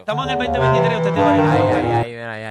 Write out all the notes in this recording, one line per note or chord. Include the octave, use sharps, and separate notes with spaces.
D3
E2
D#2
C3
E3
E3
G2
D#3
G#2
E2
A#2